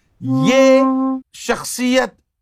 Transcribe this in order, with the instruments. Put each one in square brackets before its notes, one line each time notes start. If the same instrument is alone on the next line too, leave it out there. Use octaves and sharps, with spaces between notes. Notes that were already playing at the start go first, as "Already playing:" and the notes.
[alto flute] C4